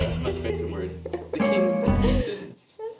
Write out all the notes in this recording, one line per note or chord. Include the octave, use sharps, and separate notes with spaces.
E2
G#3 A#3 C#5
E1 F2 B2 G3 B3